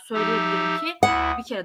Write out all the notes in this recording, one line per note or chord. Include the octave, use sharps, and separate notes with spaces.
F3 D#4 G4 E5
D2 E4 F#5 D#6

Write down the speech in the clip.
söyleyebilirim ki bir kere